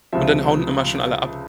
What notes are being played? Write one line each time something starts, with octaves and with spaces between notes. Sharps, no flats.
C#2 C3 F3 E5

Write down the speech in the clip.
Und dann hauen immer schon alle ab.